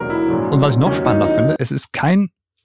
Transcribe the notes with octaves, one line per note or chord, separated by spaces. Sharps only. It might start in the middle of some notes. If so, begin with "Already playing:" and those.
Already playing: E1 D#2 D#3 F#3 A#4
E4
A#1 G#2 F#3
D#2 D#3 F#3 C#4
D#4
D#4